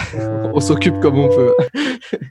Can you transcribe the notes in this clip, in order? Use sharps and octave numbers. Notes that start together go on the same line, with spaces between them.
A2
G2
B4